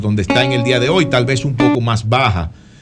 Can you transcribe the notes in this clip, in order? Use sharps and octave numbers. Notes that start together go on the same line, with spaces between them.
C#4
D4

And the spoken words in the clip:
donde está en el día de hoy, tal vez un poco más baja